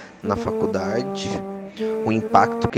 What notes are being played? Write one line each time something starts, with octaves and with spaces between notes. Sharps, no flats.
A3
A#3
A3
G3
A3
A3
A#3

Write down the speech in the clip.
na faculdade, o impacto que